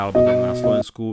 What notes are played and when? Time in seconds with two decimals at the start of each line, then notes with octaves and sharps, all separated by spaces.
0.15 B2 D#5
0.64 B2 D#5